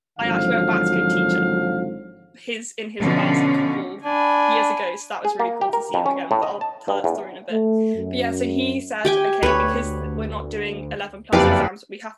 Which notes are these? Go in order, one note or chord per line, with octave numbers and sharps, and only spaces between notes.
G#1 D3 F3 F#3 F5
B2 D3 F3 C#4
D4 G#5 B5
G#4
A#3
G4
A#4
F2
C#4
A2
D#5
A5
G2
E2
A3
F#2
G4 G5 G#5
D2 B4 C#5
F#1 F2 E4 G4 B4 D5 F5